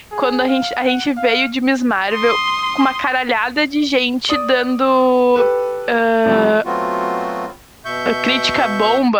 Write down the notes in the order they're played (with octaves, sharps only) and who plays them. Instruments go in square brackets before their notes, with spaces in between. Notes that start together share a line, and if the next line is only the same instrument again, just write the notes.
[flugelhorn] G#4
F5
F#5
F5
[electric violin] C6 D#6
[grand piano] D5 D#6
G4 A4 B4
C2 F3 G3
[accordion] F#3 A3 B3 C4 F4 F#4
B2 E5 C#6 G6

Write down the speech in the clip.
Quando a gente, a gente veio de Miss Marvel com uma caralhada de gente dando. Uh, crítica bomba